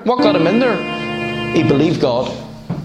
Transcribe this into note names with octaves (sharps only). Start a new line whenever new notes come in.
D2 B2 D#3 D4 F4